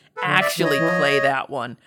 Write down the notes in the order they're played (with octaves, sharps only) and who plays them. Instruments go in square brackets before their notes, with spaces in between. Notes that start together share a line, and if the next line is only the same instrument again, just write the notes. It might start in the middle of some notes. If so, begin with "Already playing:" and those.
[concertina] A4 B4
[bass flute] D3
[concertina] D5 E5
[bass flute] E3
[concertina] C#5 D#5
[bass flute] E3
F3